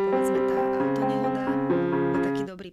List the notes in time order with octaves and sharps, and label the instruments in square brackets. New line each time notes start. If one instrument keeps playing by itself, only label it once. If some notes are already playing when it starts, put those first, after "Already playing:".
Already playing: [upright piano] G3
C4
G3
C4
C#3
C4
C4
C#3
F3
C#3
C#3